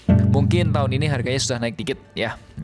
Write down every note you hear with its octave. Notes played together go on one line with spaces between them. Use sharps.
F#2 A#2 G3 A3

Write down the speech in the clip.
Mungkin tahun ini harganya sudah naik dikit ya.